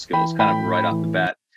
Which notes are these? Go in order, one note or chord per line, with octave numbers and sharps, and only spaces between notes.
E3 G5 B5
A2 G5 B5
A2
E3